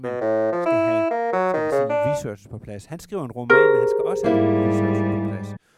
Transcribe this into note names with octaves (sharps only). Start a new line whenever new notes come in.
B2
A2
F3
E4
A#3
F#3
D#3
C#3
D4
G4 G#4 A#4 C5
G#2 G3 A#3 E4